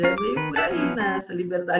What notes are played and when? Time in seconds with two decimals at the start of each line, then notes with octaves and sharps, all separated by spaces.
0.03 C#4 A#4 F5
0.18 D6
0.36 D#3 B4
0.56 D4 G4 E5 F#5 A5
0.70 F3 F#3 B3 C#4 E4
1.00 F#3 C#4 C6